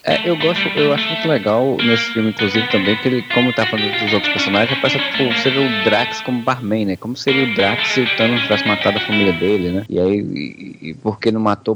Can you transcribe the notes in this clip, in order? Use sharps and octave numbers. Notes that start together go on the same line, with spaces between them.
A3
A3
G3
A3
A3
A#3
B3
B3
C4
B3
F4
F#4
G4
F4
D#4
D4
C#4
C4
C#4
D4
C#4
A3
A#3
A3
A#3
G#3
A3
G#3
G3
G#3
C#4
C#4
D#4
G4
F#4
E4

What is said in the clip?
É, eu gosto, eu acho muito legal nesse filme, inclusive, também, que ele, como tá falando dos outros personagens, aparece, tipo, você vê o Drax como barman, né? Como seria o Drax se o Thanos tivesse matado a família dele, né? E aí, e, e por que não matou?